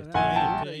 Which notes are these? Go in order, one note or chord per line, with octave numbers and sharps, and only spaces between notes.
A#1 F#5 G#5
G5 A5